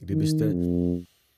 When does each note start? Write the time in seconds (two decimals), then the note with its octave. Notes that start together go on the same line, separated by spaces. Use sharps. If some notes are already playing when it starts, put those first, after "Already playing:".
0.11 D#3
0.52 F2